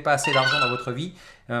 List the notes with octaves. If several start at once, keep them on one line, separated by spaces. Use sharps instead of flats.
A#5
C6
F#6
E6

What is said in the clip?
pas assez d'argent dans votre vie,